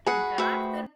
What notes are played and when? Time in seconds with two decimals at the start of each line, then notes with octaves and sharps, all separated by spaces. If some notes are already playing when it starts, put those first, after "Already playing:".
0.06 F#4 G#4 B4 F#5
0.38 A3 F#4 B4 C5 E5 G5